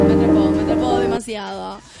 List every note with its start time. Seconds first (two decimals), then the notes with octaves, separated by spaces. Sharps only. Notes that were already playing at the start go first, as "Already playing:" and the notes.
Already playing: F2 D#3 G3 D4
0.29 D#4
0.69 D#4
0.90 G4